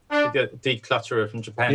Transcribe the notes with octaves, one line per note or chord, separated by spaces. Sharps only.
D4